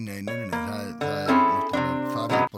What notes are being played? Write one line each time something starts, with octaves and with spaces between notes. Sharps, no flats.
C#5
A#3
D3
C4 C#4 E4 G#4 A4
C3 C4 D4
C3 E3 F#3 G#3 B3 C#4